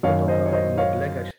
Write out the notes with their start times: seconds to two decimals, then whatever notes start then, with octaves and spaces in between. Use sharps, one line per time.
0.03 F#2 C#5 F5
0.08 D#3
0.28 C5 D#5
0.46 C#5
0.53 C5 D#5
0.77 C#5 F5